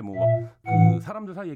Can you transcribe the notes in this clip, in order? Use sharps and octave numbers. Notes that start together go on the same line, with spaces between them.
A#2 E5
A2 E3 F#5